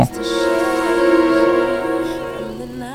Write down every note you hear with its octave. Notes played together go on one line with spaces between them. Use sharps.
E4 F4 A#4 C5 C#5